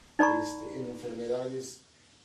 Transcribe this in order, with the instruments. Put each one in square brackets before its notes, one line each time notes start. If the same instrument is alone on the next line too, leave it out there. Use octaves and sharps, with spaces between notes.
[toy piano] D#4 D5 A#5 B5 C#6